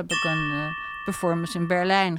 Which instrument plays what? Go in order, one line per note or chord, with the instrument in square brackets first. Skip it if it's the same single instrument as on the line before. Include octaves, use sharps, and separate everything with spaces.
[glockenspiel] C#6 D6 A6 A#6 E7 G7